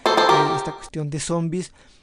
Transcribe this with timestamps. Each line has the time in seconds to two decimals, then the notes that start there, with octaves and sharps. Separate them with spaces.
0.06 A4 C5
0.17 A4 C5
0.29 G4 A#4